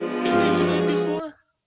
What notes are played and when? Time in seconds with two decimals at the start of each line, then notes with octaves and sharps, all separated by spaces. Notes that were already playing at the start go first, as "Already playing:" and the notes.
Already playing: F3 G#3 B3 D4
0.21 F4 G4
0.58 F#4 G#4